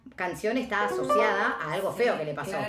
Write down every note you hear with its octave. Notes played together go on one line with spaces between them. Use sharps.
B4
F#4
C4
D5
A#4